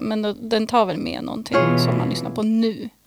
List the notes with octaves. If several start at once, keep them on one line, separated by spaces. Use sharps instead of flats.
B2 E3 F4 G#4 C#5